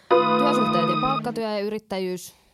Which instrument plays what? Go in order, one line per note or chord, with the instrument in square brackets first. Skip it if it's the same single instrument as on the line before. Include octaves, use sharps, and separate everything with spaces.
[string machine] D#3 A3 [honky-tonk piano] F4 B4 [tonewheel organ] D#6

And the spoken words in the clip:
työsuhteet ja palkkatyö ja yrittäjyys